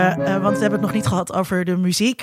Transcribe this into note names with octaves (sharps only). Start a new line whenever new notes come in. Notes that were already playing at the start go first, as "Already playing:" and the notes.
Already playing: E3 G#3
C#3 C#5
C#3 C5